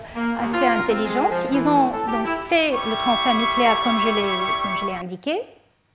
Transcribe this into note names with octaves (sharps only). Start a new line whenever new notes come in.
A#3
D#2
F4
A#4
C4
G#3
F3
E3
A2
A4
G4
E4
G3 E4 C#6